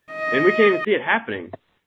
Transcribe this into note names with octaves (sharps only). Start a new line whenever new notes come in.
D#5